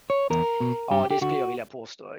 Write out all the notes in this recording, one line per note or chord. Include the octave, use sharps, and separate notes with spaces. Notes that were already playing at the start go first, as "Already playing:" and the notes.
C#5
E2 A#4
B2
G2 G4
G4
D3 F#4